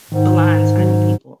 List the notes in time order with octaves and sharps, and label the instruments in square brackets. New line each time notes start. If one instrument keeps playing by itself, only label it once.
[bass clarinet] G#2 [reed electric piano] D#3
[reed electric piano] F#3